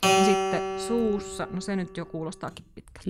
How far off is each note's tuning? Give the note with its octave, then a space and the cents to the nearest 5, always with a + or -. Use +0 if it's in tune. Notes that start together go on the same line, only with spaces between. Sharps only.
G3 -40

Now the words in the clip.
Ja sitten suussa, no se nyt jo kuulostaakin pitkältä.